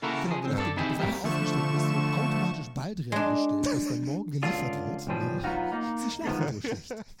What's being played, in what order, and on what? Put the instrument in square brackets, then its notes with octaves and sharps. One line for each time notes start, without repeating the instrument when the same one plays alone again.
[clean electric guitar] C#3 A#3 E4 F#4 A4 A#4
F3 G#4
C4
A4 D5
C3 D#4 E4 G4 G#4
G3 C4 G4 A#4
[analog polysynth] D3 F3 A3 C#6 E7
[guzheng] G#3 D4
[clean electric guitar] C#2 D3 D4 F4 G#4
B1 G#2 E3 F3 G3 G#4
F#3 B3 C4 D#4 F4 F#4
A#3 D#4
D#3 F3 G#3 B3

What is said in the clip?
Genau, wenn nachdem Ähm. du dreimal aufgestanden bist, wird automatisch Baldrian bestellt, was dann morgen geliefert wird. Ja. Sie schlafen so schlecht.